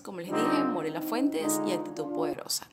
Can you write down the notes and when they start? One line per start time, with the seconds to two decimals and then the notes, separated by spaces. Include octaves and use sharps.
0.28 D3 G3 C4 D4 D#4 F4
0.83 C4 D#4
1.39 D3 G#3 D4 D#4 F4
1.95 D4 F4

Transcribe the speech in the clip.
como les dije, Morela Fuentes y Actitud Poderosa.